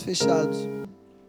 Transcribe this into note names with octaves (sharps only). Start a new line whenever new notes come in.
C#3 G#3 A#4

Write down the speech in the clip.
fechados.